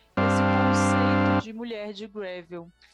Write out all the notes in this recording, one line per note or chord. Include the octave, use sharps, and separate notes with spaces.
G2 C4 D4 F5